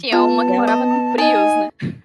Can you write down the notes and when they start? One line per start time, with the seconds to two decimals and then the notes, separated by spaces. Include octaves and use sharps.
0.12 B3 F4 A5
0.67 D#5
1.18 D#4 D#5 G#5 A5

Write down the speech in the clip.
Tinha uma que É. morava num Prius, né?